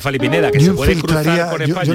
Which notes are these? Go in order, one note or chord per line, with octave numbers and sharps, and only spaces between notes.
D4
D#4
G#4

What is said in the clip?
Fali Pineda que yo se puede cruzar con yo, yo España.